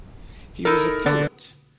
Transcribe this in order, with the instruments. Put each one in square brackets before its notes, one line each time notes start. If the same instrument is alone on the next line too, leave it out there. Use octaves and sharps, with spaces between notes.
[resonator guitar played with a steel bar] D#4 E4 A4 [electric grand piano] A#4
[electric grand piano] D3 [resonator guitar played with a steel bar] D5